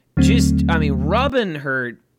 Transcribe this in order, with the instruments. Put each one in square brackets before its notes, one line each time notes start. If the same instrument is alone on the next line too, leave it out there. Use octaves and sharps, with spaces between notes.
[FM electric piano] D#2 D3 F#3 A3 C4